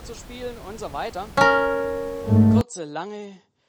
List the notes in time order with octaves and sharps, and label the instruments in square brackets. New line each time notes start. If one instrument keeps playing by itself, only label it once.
[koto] C#4 A#4
[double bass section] G#2 A3